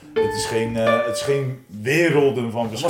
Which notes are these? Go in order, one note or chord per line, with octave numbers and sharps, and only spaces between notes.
A4
D5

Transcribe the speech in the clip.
Het is geen, eh, het is geen werelden van verschil.